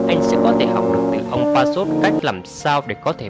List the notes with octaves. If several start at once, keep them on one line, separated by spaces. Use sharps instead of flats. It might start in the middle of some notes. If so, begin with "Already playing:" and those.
Already playing: A#2 F#3 A#3 C#4
D4
C#4
D4
D3 F3 A#3 D#4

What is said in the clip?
anh sẽ có thể học được từ ông Pasot cách làm sao để có thể